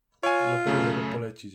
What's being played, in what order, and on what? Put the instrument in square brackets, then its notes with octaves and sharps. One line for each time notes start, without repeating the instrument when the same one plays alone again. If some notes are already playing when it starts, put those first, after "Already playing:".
[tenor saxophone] F4 [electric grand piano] C#5 G#5
[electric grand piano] F#2 C#3 A3